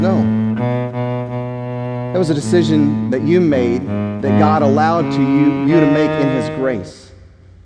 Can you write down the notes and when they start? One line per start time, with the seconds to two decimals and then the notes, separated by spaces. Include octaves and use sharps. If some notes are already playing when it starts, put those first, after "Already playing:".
Already playing: A2
0.57 B2
0.93 B2
1.30 B2
2.40 A2
3.13 A2
3.50 F#2
3.87 G#2
4.24 G#2
4.60 A2
4.97 C#3
5.70 D#3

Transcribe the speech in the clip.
No. That was a decision that you made that God allowed to you, you to make in His grace.